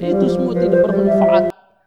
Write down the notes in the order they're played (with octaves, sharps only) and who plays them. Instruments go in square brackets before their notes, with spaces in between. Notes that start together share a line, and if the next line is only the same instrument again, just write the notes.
[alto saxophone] F3 [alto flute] F4
[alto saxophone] G3
[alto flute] G4
[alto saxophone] F3
[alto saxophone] F3 [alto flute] B4
[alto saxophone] G3
[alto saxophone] F3 [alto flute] C5
[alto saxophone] F3
[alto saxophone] G3 [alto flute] D5
[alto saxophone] G3 [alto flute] E5
[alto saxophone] F3